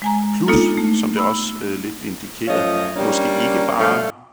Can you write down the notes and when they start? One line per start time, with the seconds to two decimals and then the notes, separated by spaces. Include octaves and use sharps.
0.02 G#3 G#5 A#5
0.48 A#3 B3 D4 D#4 F4 A4
0.77 A3
1.17 B5 E6
2.47 F#2 F3 A3 F4 C#5 D#5
2.96 G3 A#3 C#4 D4
3.79 G2 F3 A3 C#5 F5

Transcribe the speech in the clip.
Plus, som det også øh, lidt bliver indikeret, måske ikke bare